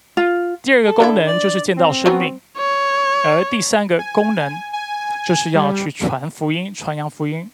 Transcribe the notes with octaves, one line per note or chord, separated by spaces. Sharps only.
F4
A4
D3 C#4 E4
D5
C4
F#3 B3 C#4
C#5
G#5
G#5
G3